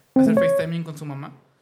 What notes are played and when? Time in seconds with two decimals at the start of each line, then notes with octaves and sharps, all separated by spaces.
0.16 C4
0.27 A3
0.37 C#5